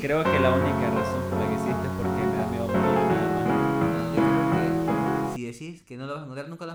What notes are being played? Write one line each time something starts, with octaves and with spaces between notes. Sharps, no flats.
F#2 C5
C#3 F#3 A3
F#2 C5
C#3 F#3 A3 A4
F#2 G#4
C#3 F#3 A3 F#4
F#4
F#2 G#4
C5
C#3 F#3 A3
A4
G#4
E2 F#4
C#3 E3 G#3
E2
C#3 E3 G#3
E2 F#4
C#3 E3 G#3 G#4
F#4
G#4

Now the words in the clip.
Creo que la única razón por la que existe es porque me da miedo a morir nada más. No, no, yo creo que si decís que no lo vas a encontrar, nunca lo